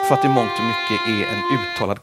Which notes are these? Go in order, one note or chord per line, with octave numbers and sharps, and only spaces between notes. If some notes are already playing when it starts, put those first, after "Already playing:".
Already playing: G4
F4
F4